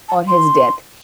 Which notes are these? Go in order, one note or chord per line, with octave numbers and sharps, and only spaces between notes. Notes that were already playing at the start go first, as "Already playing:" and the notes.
A5
C6